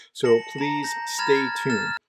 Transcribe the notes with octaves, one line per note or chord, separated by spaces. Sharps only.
A5 A#6 C#7 F#7
A5 A#5
G6 A#6
A#5 B5 F6 G#6 A6 E7
F6 A6 E7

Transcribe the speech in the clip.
So please stay tuned.